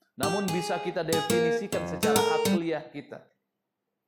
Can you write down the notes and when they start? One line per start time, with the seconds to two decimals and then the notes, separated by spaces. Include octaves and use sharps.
0.23 G4
0.48 G#4
1.13 G#4
1.30 A#3
1.72 F2
2.03 A3
2.16 A#4
2.45 G3